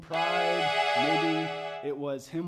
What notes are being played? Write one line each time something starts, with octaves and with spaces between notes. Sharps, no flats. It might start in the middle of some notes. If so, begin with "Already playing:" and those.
G#4 D5 E5 F#5